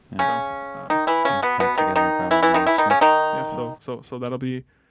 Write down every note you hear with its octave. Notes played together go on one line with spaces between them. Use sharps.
C#3 C#4
D#3 D#4
E3 E4
C#3 C#4
B2 B3
B2 B3
D#3 D#4
D#3 D#4
E3 E4
E3 E4
D#3 D#4
E3 E4
D#3 D#4
C#3 C#4
D#3 D#4